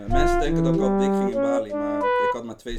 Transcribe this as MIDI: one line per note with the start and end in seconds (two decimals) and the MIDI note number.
0.12 0.39 65
0.46 0.75 52
0.76 1.26 55
1.34 1.57 61
1.71 2.01 62
2.02 2.30 71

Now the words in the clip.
eh, mensen denken dat ik al dik ging in Bali, maar ik had maar twee